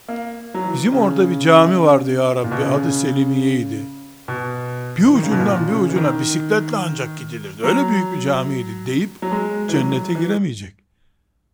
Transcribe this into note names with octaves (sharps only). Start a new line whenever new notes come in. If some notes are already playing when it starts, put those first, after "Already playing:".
A#3
F#3
E3
C#3
A#2
B2
C#3
B2
E3
D#3
C#3
B2
A#2
C#3
E3
D#3
F#3
F#3
G#3
E3
F#3
E3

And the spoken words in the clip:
bizim orada bir cami vardı ya Rabbi adı Selimiye'ydi. Bir ucundan bir ucuna bisikletle ancak gidilirdi. Öyle büyük bir camiydi deyip cennete giremeyecek.